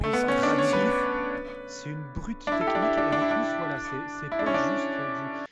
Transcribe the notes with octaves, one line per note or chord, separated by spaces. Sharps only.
A3
B3
C#4
D4
C#5
B4
D4
E4
A4
G4
D4
E4
D4
D4
E4
D4
E4
D4
C#4
D4